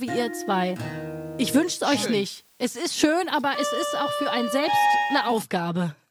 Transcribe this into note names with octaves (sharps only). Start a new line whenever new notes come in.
D#4 F4 F5 A#6
E2 D#3
G#3
D5
G#5 A#5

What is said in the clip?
wie ihr zwei. Ich wünsch's euch Schön. nicht. Es ist schön, aber es ist auch für einen selbst eine Aufgabe.